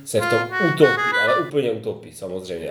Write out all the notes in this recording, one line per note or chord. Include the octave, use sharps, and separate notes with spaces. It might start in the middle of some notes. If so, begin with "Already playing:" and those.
F4
F#4
F#4
G#4
B4
D5